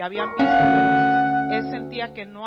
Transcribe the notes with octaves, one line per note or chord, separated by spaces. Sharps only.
A#4 C#6
C#4 F5 F#5
D2 A3